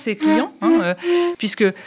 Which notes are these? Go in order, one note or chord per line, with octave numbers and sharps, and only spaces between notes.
D#4
E4
F4